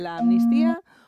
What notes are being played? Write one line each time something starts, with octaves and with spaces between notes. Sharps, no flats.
A#3